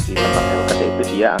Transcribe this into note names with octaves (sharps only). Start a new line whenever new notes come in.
F#2 F3 A#3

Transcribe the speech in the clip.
Di tempat saya bekerja itu dia